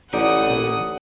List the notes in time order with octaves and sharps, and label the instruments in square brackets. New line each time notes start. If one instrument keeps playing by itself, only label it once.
[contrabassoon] A1 [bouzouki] D3 D#4 D5 [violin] F#5 D#6